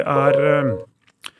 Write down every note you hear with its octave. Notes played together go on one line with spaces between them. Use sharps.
A#4 C5 C#5